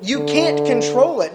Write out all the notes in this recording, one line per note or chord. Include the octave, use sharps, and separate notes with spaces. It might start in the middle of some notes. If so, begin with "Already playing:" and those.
D3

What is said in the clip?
You can't control it.